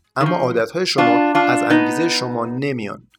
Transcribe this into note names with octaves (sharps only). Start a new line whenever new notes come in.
D#3
F3
D4 F4
D4 F4
B3 D#4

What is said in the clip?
اما عادتهای شما از انگیزه شما نمیان.